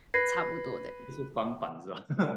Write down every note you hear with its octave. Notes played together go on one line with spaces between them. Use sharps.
B4 G#6 A#6 C7